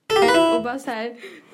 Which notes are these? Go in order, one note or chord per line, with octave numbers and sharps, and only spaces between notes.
A4
G4
A#3
B4
E4